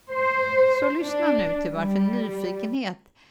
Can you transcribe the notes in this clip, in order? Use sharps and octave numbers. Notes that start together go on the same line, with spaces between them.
C5
D4
G3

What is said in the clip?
Så lyssna nu till varför nyfikenhet